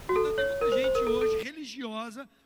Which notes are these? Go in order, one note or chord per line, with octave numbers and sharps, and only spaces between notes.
F#4
A4
C#5
A#4
C5
C5
A#4
A4
A4